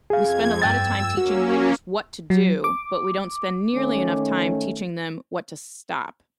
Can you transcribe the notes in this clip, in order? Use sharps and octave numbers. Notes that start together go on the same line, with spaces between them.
F2 G#4 F5 G#6
G2 G5 E6 A6
A#3 C#4 F#4
F#3
D6
D#3 A3 C#4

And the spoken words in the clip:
We spend a lot of time teaching leaders what to do, but we don't spend nearly enough time teaching them what to stop.